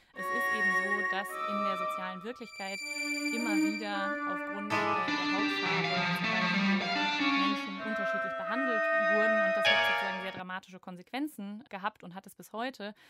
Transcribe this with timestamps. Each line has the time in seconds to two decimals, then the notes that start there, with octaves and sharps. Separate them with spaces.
0.17 F#4 C#5 A#6
1.31 D#5 D6 E6
2.38 D7
2.79 D4
3.34 D#4
3.91 D4
4.70 G#3 E4 A4 B5 D6
5.08 D4
5.39 G4
5.65 E3
5.85 F5
5.97 F3
6.24 A3
6.41 F3
6.54 G3
6.82 F5
6.96 D4
7.20 C#4
7.79 C4 E5
8.45 D#4 D#6
9.65 A#3 C#5 D5 G#5